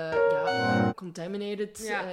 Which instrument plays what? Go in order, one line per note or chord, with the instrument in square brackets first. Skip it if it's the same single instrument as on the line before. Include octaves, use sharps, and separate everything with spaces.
[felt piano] A#4 C#5
[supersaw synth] G2 A#2 C4 [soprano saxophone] F#5